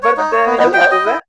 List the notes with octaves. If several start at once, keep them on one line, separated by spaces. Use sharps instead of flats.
C#5
D#4
C#5
B3
B3
G5
D#5
E4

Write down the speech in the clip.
parte está bien chistosa.